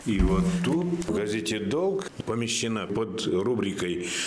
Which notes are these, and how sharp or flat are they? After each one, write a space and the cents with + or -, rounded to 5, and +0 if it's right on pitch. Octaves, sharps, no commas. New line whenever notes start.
F3 +0 F4 -35